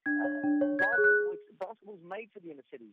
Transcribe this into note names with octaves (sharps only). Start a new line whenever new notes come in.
D4 G#6
C#5
D4
C#5
C#5 G#6
F#6
G#4
F#6